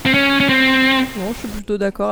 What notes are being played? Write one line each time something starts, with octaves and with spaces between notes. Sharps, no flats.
C4
C#4
C#4
C4